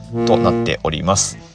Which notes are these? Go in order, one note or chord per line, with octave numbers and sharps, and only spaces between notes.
A#2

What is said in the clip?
となっております。